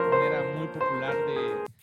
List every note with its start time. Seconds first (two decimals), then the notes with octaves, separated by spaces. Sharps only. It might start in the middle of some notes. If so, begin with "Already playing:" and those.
Already playing: F3 A#3 C#4 A#4 C5
0.12 C5
0.81 C5
1.08 A#4
1.36 G#4